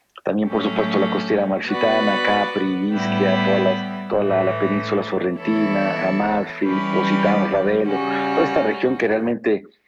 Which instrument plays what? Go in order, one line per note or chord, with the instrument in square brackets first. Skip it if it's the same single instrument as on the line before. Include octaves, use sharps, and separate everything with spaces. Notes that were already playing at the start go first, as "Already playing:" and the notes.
[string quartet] A2 F#3 A3 C#4 G4
B3 F#4 B4 D5
A2 G3 B3 E4 G4
A2 E3 A3
E3 B3 E4 A4 C#5
E3 G3 C#4 G4 B4
C#3 G3 C#4 F#4